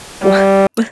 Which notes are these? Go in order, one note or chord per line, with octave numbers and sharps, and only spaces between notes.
G3